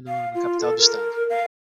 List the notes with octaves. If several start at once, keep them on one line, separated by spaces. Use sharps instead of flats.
F5
F4
A4
A#4
F5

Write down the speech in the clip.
no, na capital do estado.